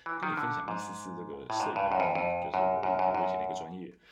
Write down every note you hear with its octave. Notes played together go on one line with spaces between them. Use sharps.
E3
D#3
D3
G#2
A2
G#2
G2
F#2
F2
F2
F#2
F#2
F#2
F#2